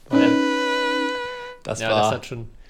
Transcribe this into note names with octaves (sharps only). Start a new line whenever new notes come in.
C#4 D#4 B4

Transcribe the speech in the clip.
Weil Ja. das ja, war das schon.